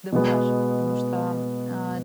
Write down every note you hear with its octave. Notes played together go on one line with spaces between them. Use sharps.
B2 G#3 B3